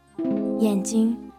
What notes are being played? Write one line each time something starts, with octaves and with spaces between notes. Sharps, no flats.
E4
C4
G#3
C4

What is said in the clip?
眼睛